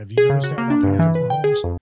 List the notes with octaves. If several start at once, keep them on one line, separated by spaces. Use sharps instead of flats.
G#4
C#3
F#4
A#3
D4
G2
E3
B4
G5
G#4
F2